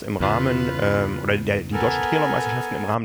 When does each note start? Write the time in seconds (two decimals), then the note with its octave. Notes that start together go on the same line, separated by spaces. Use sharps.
0.20 E2 C#3 F4 B4
1.73 B3 A4 A#4 G#5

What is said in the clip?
im Rahmen ähm, oder der, die deutschen Triathlon-Meisterschaften im Rahmen